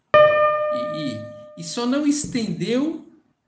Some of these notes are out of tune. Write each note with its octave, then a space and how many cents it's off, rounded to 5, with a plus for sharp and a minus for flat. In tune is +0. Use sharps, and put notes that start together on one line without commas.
D5 +45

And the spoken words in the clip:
E, e, e só não estendeu